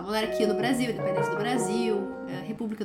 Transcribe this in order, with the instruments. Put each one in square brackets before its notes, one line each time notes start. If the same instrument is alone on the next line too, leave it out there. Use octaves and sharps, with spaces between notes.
[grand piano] F#3 D#5
F#3
D#3
D#3
D#3 C#5
D#3 A#4
D#3 G#4
F#3 A#4
F#3
C4
C4
D#3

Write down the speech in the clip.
monarquia do Brasil, independência do Brasil, é, República